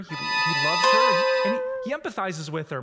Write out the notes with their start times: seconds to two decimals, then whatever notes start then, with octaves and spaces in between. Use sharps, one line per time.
0.13 A5 B5 D#6
0.84 C5 C6